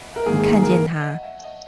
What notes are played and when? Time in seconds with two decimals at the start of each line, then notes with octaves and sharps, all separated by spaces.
0.16 A#4
0.26 G#2 D#3 A#3 G#4
0.45 G#4
0.63 A#4